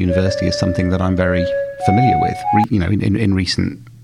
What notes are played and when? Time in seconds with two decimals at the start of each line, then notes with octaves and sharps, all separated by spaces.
0.08 C#5
0.24 D5
1.18 C#5
1.81 F#5
2.44 G#5